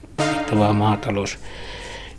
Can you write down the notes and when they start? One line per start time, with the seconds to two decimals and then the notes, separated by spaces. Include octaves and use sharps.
0.18 D3 D#4 F5